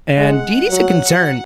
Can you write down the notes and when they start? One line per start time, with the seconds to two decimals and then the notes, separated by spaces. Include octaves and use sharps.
0.17 G#3 F#5
0.70 F#3